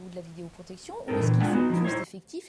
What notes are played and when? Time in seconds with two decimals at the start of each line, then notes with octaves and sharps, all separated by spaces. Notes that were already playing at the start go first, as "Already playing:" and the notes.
1.08 G2 D#4 A4 A#4
1.20 A#2 D3 E3
1.40 G#3 D4 F4 F#5 G#5
1.52 B3 D#4 F#4
1.70 F3 D#4 E4
1.84 D#4 E4 C5 C#5